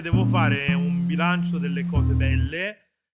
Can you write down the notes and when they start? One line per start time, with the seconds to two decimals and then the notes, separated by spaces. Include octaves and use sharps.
0.13 A#2 G3 B3 C#4
0.68 F3
1.95 D#2 A#2 C4